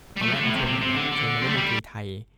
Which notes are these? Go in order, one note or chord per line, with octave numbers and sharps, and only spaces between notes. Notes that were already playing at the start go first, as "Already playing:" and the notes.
G3
A3
F3
D3
A2
C3
C3
C3
D3
D3
C4
A3
G3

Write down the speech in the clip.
ตอนแรกเขาชวนเหมือนครับชวนมาเล่นดนตรีไทย